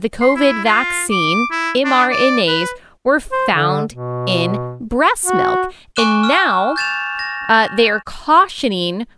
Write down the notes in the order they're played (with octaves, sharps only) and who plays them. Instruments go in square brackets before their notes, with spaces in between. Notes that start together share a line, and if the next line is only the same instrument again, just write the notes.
[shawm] C6
E4
F4
D6
E4
D4
D5
B4
[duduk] C5
D3
B2
F#4
[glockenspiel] G#5 C#6 D6 F#6 E7 G7
F6
G6 A6 E7 F7
A#6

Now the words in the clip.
the COVID vaccine mRNAs were found in breast milk. And now uh, they are cautioning